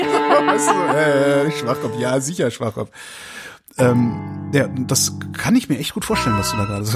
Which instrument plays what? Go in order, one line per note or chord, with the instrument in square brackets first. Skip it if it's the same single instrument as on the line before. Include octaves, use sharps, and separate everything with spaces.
[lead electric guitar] D3 A4
[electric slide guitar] G2 D3 E3 G#4 A5
[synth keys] B1 B2 [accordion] D#4 B5 [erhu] E6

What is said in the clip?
weißt du, so, äh, Schwachkopf, ja, sicher Schwachkopf. Ähm, der, das kann ich mir echt gut vorstellen, was du da gerade sagst.